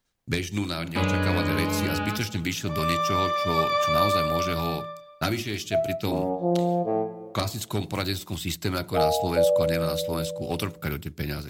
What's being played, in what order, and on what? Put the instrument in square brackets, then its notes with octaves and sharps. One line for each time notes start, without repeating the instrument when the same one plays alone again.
[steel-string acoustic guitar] F#2 D4 B4 [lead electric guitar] G#3
[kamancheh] D5 D6
[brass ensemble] E5
F#2
F3
A2
[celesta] A#4 D#5 F5 G#5
B4 D5